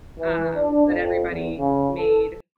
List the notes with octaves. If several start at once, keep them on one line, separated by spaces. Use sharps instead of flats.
E3
D4
F2
E2
C#3
A4